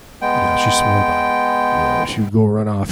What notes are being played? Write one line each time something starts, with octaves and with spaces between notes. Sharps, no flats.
G#3 B3 G5